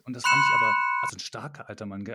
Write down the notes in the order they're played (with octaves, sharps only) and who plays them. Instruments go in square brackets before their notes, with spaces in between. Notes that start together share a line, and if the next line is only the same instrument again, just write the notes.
[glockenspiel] B5 C6 F#6 C#7 E7